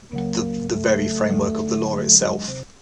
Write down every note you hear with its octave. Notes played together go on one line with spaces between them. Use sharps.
C#2 C#3 F#3 A#3
A3
D#2 D3 F#3
A3
G#3
C3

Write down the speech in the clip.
the, the very framework of the law itself